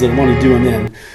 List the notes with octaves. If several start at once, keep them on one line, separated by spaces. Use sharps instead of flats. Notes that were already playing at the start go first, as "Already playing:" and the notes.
Already playing: D#2 D#3 F#3
G#4